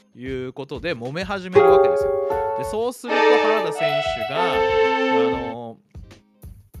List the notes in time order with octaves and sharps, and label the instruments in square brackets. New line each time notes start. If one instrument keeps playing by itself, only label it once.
[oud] G4 G#4 [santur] C#5 F5
[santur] A4 F#5
[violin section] D#4 G#4 A4 D5
E5 F#5
C4 A4